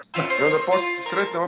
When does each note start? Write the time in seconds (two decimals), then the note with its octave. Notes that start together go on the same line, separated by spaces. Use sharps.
0.14 C#4 F4 E6
0.30 C5 C#5
0.51 C4
0.73 F4
1.06 A#4 A5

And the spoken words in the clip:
I onda poslije se sretnemo,